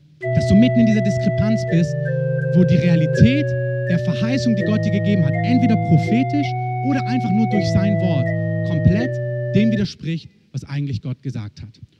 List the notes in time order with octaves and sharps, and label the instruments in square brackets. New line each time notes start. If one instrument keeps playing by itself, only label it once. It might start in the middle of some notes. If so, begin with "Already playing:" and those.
[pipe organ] B2 E5
E5
C3 D#3 D5
C5
C5
B2 C#5
D5
A2 E3 D#5
F5
B2 F5
F#5
A2 E3 E5
D#5
B2 D5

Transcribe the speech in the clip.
dass du mitten in dieser Diskrepanz bist, wo die Realität der Verheißung, die Gott dir gegeben hat, entweder prophetisch oder einfach nur durch sein Wort komplett dem widerspricht, was eigentlich Gott gesagt hat.